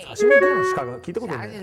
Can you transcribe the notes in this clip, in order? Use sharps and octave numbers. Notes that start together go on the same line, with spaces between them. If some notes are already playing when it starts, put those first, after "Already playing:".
G#4
C#5
F#4